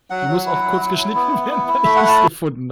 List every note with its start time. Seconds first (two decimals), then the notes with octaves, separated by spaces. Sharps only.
0.10 F#3 F#5
0.28 F#3
0.46 E4
0.63 F#3
0.80 E4
0.98 E4
1.15 B3
1.32 B3
1.50 E4
1.68 E4
1.84 A3 E5
1.96 F#5
2.03 E4
2.08 A5